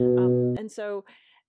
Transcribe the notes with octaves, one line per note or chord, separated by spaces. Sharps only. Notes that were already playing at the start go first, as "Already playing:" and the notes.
Already playing: B2